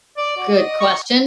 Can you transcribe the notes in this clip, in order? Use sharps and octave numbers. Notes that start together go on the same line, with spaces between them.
D5
F#4
D#5
C#6